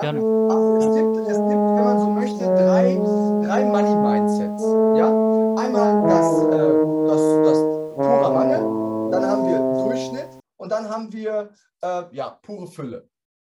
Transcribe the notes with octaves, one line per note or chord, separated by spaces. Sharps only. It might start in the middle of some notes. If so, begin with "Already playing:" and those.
A3
G#3
F#3
G#3
G#3
A3
G#3
E3
D#3
D#3
D#3
C#3
C3
A2
C3